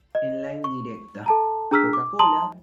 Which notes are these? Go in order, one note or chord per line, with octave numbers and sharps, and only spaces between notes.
D#5
C#6
A4 A5 A#5
D4 G#4 A#5 E6 F6 B6
D6
A5 A#5 C6 D#6 F#7